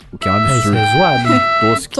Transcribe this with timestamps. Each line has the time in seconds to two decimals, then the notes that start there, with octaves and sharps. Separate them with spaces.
0.23 E5
0.75 G5
1.28 E5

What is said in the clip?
O que é um É, isso absurdo. é zoado. né? tosquice.